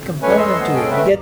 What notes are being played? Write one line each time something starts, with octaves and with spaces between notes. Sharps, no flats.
A3 C#4 B4 C#5 G#5
D#5 C6 E6
B3 C5 D#5
C#4 G#4 A4 G5
A3 C#4 B4 E5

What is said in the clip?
component to it. You get